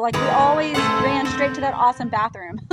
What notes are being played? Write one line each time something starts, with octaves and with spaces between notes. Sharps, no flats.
D#3 G#3 A#3 B4 A#5
A3 C#4 A4 C5 F#5
C4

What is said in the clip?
Like we always ran straight to that awesome bathroom.